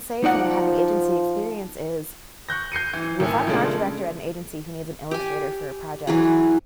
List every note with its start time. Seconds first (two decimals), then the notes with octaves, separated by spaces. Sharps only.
0.24 F3 D#4 D5 F#5
2.49 C#6 F#6 G6 A#6
2.72 G6 C7 C#7 D#7
2.94 E3
3.20 G#1 D#3 A3 A4 G#5
3.46 A#2 C#3 F3 G#3 A3 D4
5.11 G4 G#5
6.07 E3 F#3 G#4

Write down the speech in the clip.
say from having agency experience is, if I'm an art director at an agency who needs an illustrator for a project,